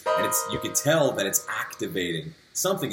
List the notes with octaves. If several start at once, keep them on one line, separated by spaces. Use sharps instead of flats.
A#4 C5 D#5 B5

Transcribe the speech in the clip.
yes. and it's you can tell that it's activating something